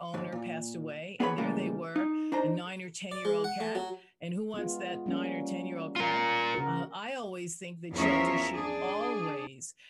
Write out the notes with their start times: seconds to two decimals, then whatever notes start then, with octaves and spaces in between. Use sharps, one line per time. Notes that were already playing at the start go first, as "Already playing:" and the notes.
0.14 D#2 G#2
0.32 A#2
1.20 B3 G#4 B4 C#5 B5
1.38 A2 C#3 E3 G3 G#3 A#3
1.96 D#4
2.32 D4 D#4 C5 A#5
3.12 D5
3.25 G#3
3.44 F#5
3.60 A3
3.75 F#3
4.54 G#3 B3 F4
5.06 G3 A#3 C#4
5.96 F4 A#4
6.54 C#3 F#4 A#4
7.92 E2 F3 C#4 A#4 C#5 E5
8.53 D4 G#4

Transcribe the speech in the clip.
owner passed away. And there they were, a nine or 10 year old cat. And who wants that nine or 10 year old cat? Uh, I always think that shelters should always